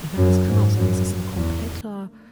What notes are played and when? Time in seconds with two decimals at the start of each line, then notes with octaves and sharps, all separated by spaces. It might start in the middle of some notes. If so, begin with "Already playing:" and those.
0.18 F#2
0.48 G#2
0.78 F#2
1.38 E2